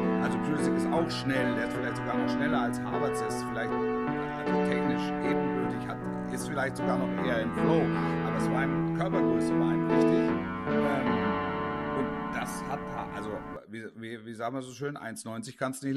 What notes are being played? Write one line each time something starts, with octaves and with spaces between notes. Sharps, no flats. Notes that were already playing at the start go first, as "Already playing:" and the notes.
Already playing: A2 F#3 B3 E4 A4
A2
F#3 B3 E4 A4
B2
B3 D4
B2
B3 D4
B2
B3 F#4 A4
B2
B3 F#4 A4
D3
F#3 D4 A4
D3
F#3 D4 A4
B2
F#3 D4
B2
F#3 D4
E2
E3 A3
E2
E3 A3
E3
B3 E4 A4
E3
B3 E4 A4
F#2
D3 A3 D4
F#2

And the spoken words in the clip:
Also Pulisic ist auch schnell, der ist vielleicht sogar noch schneller als Harvards, der ist vielleicht also technisch ebenbürtig, hat ist vielleicht sogar noch eher im Flow, aber es war ihm Körpergröße war ihm wichtig. Ähm, und das hat, also wie, wie, wie sagen wir so schön, 1,90 kannst du nicht